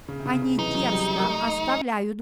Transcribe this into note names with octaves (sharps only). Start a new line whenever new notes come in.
C#3
C3
C#3
C#3
E3 D#4
F#3
G3
A#3
A3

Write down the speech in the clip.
они дерзко оставляют